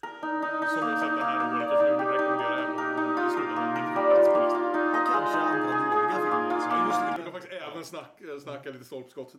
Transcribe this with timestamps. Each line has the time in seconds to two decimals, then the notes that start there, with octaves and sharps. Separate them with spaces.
0.03 A#4
0.23 D#4
0.42 D#4
0.62 D#4
0.82 A#3
1.01 D#4
1.21 A#3
1.40 A#3
1.60 D5
1.80 D#4
1.99 G4
2.19 D#4
2.39 D#4
2.58 D#4
2.78 A#4
2.97 D#4
3.17 F4
3.37 A#4
3.56 A#3
3.76 A#4
3.96 G3
4.16 F4
4.35 A#3
4.55 F4
4.74 D#4
4.94 D#5
5.14 G#3
5.33 D#4
5.52 G#4
5.72 G#4
5.92 G#4
6.12 F4
6.31 A#3
6.50 F4
6.71 A#3
6.90 F4